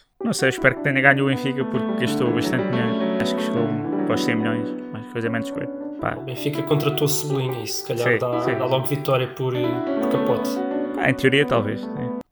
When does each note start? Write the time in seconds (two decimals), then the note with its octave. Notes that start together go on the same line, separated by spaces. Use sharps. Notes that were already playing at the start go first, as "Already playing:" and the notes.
0.20 G4
0.39 F#4
0.58 E4
0.77 D4
1.04 D4
1.32 B3
1.61 A3
1.74 A3
1.89 G3
2.07 D3
2.26 E3
2.44 F#3
2.59 G3
2.73 A3
2.86 C#4
3.00 F#3
3.19 B3
3.38 A3
3.57 D3
3.71 D3
3.84 E3
3.92 G3
3.98 F#3
4.12 B3
4.40 B3
5.25 C#4
5.52 D4
5.81 D4
5.99 E4
6.18 F#4
6.37 D4
6.55 E4
6.74 F#4
6.92 F#4
7.11 A4
7.30 G4
7.49 G4
8.04 G4
8.33 E4
8.41 F#4
8.47 G4
9.55 D4
9.64 E4
9.73 F#4
9.87 C#4
9.97 A3
10.01 B3
10.15 A3
10.29 B3
10.43 C#4
10.56 F#4
10.71 D4
10.85 C#4
11.41 B3
11.55 G3
11.83 A3
11.97 B3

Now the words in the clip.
não sei, espero que tenha ganho o Benfica porque gastou bastante dinheiro. Acho que chegou para os 100 milhões, mais coisa menos coisa. Pá, O Benfica contratou Cebolinha e se calhar Sim, dá, sim, dá logo vitória por, eh, por capote. pá, em teoria, talvez. Sim.